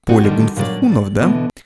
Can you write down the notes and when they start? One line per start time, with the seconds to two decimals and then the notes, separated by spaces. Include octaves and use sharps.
0.09 C4 D#4 F#4 G4
0.24 D3 D#3 G3
0.56 A#2 F#3 D4 A#4 D5
0.92 D5
1.19 B2 D3 E3 B3